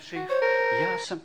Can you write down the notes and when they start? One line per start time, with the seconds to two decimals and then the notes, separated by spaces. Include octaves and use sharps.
0.15 F#4
0.29 C5 C#5
0.42 A#4